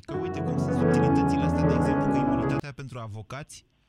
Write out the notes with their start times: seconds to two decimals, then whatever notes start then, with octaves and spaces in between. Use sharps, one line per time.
0.09 E4
0.14 F#2 F#4
0.35 C#3 E3 A3 E4
0.47 B3
0.57 F#2 C#4
0.68 B3
0.78 C#3 E3 A3 C#4
0.89 C#4
1.00 E2
1.21 D3 G#3
1.42 E2 D4
1.53 D4
1.63 D3 G#3 C#4
1.74 B3
1.85 C#2 C#4
1.95 D4
2.06 B2 G#3 E4
2.16 D4
2.27 C#2 E4
2.42 G#4